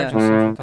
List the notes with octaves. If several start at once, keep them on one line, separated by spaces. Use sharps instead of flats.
A2